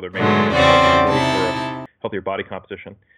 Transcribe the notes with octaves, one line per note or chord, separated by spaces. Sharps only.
G#2 B2 D3 F#3 G#3 A3
E2 C#3 C4 C#4 F#4 D5
C3 D#4 E4 A5